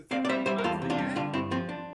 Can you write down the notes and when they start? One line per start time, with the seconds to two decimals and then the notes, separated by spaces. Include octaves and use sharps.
0.11 C4 D5 F5
0.25 D5
0.29 G3 C5 E5
0.46 G3 C5 E5
0.58 A#4
0.64 E2 F4 A4
0.82 C3
0.90 D4 F4
0.98 G3
1.16 D3 D4 F4
1.33 G2 C4 E4
1.51 F3 C4
1.69 D4